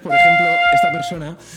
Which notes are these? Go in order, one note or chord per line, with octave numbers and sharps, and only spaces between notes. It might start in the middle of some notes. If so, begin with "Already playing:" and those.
F5